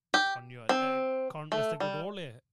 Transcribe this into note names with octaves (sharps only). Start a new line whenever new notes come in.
G4
C4
A3
G3